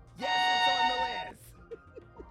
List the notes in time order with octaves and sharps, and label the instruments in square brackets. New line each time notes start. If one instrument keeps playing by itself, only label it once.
[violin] F#5 A#5